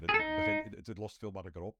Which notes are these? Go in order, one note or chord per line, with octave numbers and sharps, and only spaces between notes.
G#4
A4
D#4